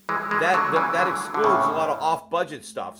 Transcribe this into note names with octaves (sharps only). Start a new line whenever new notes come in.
E3 G#3
E3 G#3
D3 F#3
C#3 E3
D3 F#3
D3
A2 C#3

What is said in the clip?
that that excludes a lot of off-budget stuff.